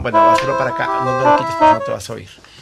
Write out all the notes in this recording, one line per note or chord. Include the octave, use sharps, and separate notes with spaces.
E4 C5
C5
E4
E4
G4
C5
D4 E4
E5
D#4 C#5
C#5